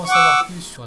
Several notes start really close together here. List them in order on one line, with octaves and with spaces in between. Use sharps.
C#6 F#5 D6 E6